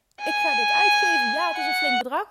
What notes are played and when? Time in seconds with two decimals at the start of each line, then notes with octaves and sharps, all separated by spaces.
0.21 G#5
1.57 F#5